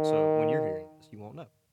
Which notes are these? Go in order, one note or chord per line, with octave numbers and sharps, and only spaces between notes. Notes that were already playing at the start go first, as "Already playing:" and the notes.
Already playing: D#3